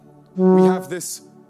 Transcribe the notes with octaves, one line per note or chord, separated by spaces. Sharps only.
F#3